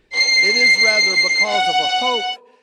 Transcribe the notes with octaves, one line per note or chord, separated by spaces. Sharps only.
C7
F#5